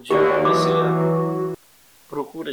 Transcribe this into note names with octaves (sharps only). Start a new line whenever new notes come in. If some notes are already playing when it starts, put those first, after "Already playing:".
D#2 F#4 G4 D5
E3 F#3 D6